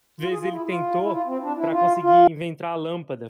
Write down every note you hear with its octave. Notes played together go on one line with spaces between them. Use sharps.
F4
G#4
F4
E4
F4
E4
F4
C4
D4
E4
F4
F4